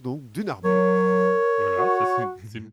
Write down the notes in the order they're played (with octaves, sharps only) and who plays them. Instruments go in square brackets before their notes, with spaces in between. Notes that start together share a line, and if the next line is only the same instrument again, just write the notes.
[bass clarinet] F#3 [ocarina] A#4 [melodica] C#5
[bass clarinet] F#4